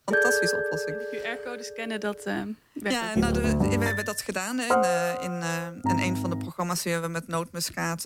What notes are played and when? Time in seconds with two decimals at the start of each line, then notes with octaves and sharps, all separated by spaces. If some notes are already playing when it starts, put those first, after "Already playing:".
0.11 G#4 A4 D5 G6 G#6
3.16 D1
3.44 D2
3.60 G2
3.86 A6
4.70 C5 F#5 D#6 F6
5.84 G#1 A#5